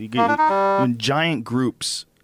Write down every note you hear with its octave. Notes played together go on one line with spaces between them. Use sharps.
A#3
D4
D#4
G3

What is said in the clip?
You get in giant groups.